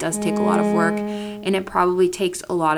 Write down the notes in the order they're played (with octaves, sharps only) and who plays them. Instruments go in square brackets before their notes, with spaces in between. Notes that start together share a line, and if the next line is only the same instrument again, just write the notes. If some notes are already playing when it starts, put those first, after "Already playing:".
[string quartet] G#3